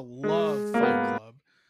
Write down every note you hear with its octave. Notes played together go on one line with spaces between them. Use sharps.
G#3
A#3
B3